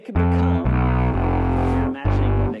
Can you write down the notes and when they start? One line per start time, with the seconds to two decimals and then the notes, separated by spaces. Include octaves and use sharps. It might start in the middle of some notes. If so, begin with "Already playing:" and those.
0.16 F2
0.65 B1
1.14 F1
2.05 G1